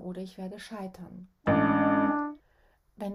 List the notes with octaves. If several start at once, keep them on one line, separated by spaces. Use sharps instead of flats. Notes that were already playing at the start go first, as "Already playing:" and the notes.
A1 G#3 C#4 D4